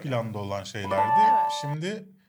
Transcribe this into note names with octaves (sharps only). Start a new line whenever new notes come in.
B5
D5
A5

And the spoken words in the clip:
planda olan şeylerdi. Evet. Şimdi